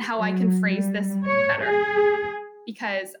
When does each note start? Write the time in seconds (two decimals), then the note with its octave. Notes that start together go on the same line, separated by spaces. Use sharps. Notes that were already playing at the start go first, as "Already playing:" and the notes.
0.19 F#3
0.65 G3
1.26 C#5
1.63 G#4